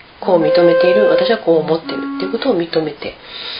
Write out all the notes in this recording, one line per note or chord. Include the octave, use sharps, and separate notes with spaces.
G#3
C5
F3
C#4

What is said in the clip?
こう認めている私はこう思ってるっていうことを認めて